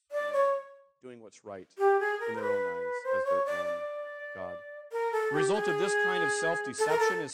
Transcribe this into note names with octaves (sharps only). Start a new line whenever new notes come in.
D5
C#5
G4
G#4
A#4
C5
B4
C5
C#5
D5
D5
A#4
A4
G4
G#4
A4
A#4
A4